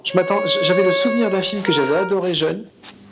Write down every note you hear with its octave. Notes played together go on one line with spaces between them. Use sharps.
C#5
A#4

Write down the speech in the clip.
Je m'attends, j'avais le souvenir d'un film que j'avais adoré jeune.